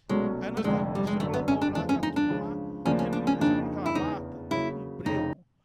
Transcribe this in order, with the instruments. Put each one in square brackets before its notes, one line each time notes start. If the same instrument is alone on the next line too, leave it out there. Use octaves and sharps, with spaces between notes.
[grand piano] C2 B2 F#3 A3 C#4 [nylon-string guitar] G#3
[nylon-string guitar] A3
[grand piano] F1 F2 D3 [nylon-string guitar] G#3
[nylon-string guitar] G3
G#3
[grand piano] G1 F#2 D3 [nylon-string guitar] A3
[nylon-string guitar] B3
C#4
D4
[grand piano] E2 C#3 F3 A3 [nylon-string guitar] D4
[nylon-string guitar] C#4
D#4
D4
[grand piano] C#2 C#3 F3
[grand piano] D2 C#3 F3 A#3 D4 [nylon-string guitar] C#4
[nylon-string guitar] C#4
D4
C#4
[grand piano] F2 C#3 F3 A#3 D#4 [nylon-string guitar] D4
[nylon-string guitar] E4
[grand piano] E2 C#3 E3 [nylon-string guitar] D#4
[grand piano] C#3 F#3 A#3 [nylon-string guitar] E4
[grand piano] F1 F2 C#3 [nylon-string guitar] D#4